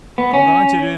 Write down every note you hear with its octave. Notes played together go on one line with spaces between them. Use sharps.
B3
C#4